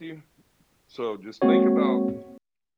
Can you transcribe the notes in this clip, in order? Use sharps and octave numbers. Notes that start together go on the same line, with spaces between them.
G#3 A#3 C4 F#4 C#5